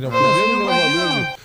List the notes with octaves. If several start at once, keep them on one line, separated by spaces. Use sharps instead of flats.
C5
G5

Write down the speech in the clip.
Né? O Ah. primeiro Mas gravador de,